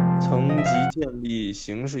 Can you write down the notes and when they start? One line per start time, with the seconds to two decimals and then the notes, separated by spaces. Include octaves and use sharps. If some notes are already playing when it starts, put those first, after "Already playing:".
Already playing: C3 F3 G#3 C4 A5
0.49 D#5
0.58 E5
0.66 F5
0.74 F#5